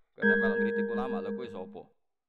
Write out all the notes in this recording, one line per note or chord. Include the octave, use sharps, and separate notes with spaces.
G#3 A#4 G6 G#6